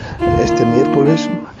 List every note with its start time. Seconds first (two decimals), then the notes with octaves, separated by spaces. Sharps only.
0.20 D#3 A#3 F4
0.48 F4
1.06 D4